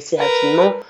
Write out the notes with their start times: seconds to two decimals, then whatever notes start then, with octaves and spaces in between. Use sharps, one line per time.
0.17 A#4 B4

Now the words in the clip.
si rapidement.